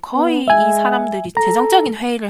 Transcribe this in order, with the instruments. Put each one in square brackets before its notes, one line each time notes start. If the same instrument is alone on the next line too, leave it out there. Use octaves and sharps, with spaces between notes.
[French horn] B3
[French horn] G#3 [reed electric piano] E5 G#5
[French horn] A4 [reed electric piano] A#5